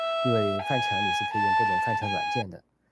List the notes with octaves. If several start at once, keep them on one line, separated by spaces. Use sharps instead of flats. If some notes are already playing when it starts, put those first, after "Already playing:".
Already playing: E5
G#5
A5
G#5